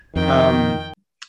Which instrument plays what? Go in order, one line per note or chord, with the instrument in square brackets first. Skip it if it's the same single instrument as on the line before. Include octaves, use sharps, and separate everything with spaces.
[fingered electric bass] F2 [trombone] D#3 [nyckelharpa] G5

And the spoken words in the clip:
Um,